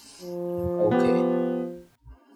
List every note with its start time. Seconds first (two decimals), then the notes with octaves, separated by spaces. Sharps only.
0.21 F3
0.91 B3 G4